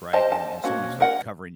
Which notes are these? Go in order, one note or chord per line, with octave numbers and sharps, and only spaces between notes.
G4 C5 D#5 A5
A5
A#3 C#4 F#4
A#4 F#5